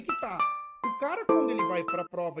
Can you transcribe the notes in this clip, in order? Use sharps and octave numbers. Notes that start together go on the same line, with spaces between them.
E6
D6
C6
E4 A4 C5 D6
C6
E6